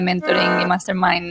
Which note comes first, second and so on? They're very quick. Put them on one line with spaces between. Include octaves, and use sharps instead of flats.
D#4 C4 B3 A3